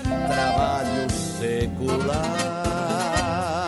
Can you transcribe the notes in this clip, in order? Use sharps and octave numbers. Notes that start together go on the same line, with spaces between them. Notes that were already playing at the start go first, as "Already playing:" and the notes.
Already playing: G3 C4
E3 E5
F5
F2 G5
F5
F2 E5
G#3
E3
G3
C#4
E3
G3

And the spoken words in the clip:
trabalho secular.